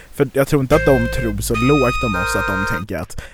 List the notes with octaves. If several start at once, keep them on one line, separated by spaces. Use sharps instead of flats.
A1 C5
D#6
A#4 C5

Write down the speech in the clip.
För jag tror inte att de tror så lågt om oss att de tänker att